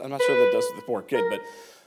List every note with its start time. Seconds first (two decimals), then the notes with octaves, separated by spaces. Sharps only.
0.20 B4
1.14 A#4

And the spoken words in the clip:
I'm not sure if that does the poor kid, but